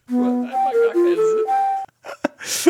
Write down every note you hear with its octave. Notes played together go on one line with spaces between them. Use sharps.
B3
G5
A#4
F4
A4
G5